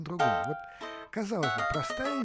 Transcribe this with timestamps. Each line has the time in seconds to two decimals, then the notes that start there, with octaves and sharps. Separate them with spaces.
0.19 E4 A4 C5 D#5 F5 G5
0.81 E4 A4 C5 D#5
1.42 G#4 C#5 E5 F#5
1.58 D#5 F5
1.74 E5
1.90 D#5
2.04 G#4 C#5 E5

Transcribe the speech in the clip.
другом. Вот, казалось бы, простая